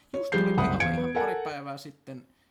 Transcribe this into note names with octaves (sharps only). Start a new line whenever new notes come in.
C#5
F3 G3 G#4 G6 C7
F#1 C2 F#5 B5 D#6
E2 F5 G#6 C#7 D7
B3
A4 A#4 F#5 G#5 A5